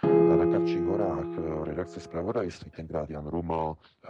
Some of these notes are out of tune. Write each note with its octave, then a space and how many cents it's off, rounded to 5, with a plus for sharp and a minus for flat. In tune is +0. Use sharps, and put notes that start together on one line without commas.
F3 -40 G#4 +0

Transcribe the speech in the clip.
e, na Kavčích horách redakci zpravodajství, tenkrát Jan Ruml,